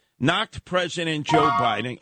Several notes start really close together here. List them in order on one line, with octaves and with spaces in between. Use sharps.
A#5 F5 D#6 C#6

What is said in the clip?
knocked President Joe Biden.